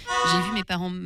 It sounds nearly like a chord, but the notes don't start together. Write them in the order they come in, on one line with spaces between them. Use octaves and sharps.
B4 F#4 B3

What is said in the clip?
J'ai vu mes parents,